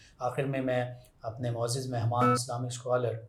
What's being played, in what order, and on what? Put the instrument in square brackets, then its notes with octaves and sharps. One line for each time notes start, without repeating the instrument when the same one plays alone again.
[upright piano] B3 [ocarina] E6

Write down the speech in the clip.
آخر میں میں اپنے معزز مہمان اسلامی اسکالر